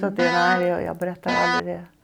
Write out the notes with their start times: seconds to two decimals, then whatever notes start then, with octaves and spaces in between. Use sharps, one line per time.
0.19 B3
1.28 B3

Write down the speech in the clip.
Så att det, nej, det, jag berättar aldrig det